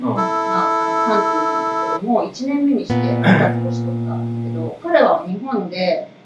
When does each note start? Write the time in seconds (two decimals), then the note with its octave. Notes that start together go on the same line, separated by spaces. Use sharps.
0.17 E4 A4
2.90 A#2 B3